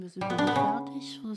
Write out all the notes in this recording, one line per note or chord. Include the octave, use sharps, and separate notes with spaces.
G3
B3
D4
B3
C#3